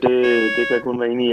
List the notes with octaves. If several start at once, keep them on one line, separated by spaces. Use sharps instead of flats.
C#5